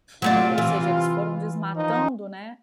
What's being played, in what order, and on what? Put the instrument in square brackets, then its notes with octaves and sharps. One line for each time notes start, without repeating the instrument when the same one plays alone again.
[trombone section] C3 F4 [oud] F#3 A3 D5
[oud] E3
[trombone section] D#3 F3 D#4